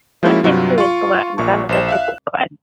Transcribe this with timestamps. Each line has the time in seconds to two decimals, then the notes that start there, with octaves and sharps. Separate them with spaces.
0.23 F3 G#3 A#3 C#4 E4 F#4
0.43 G2 C3 F#3 F4
0.78 F4 C#6
1.38 A#1 A#2 C#6
1.69 A#1 C5 E7
1.89 E5 F5 F#6